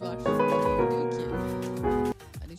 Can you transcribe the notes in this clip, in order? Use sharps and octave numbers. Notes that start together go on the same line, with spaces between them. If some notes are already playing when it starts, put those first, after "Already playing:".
Already playing: B2 A#3 D#5
D#3 G#3 B3 C#5
B4
C#5
B4
B2 A#3 A#4
B2 F#3 B3
B2 G#3 B3 G#4